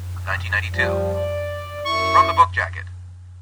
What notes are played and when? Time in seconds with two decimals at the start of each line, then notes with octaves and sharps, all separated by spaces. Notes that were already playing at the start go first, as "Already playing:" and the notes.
0.72 F3 G3
1.12 D5
1.86 F#2 E4 C#6